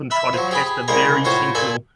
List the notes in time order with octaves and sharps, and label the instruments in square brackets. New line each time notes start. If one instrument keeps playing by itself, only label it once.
[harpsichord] E5 B5
F3 F#3
G4 G#4 B5
C2 G3 G#3 A#3 A#4 A#5
A2 F4 F#4 C5 C#5
A#2 A4 D5 G#5